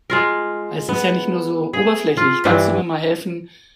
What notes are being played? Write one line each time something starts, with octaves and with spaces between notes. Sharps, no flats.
G#3 F4 A#4
B3
G#4
F4
G2 E3 D4